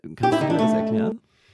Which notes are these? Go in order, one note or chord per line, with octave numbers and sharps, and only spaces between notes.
G4
E4
D#4
D4
A3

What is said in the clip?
kannst du dir das erklären?